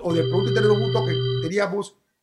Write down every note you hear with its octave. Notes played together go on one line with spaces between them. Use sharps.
B2 G4